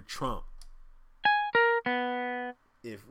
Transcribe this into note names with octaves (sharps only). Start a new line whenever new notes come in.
G#5
A#4
B3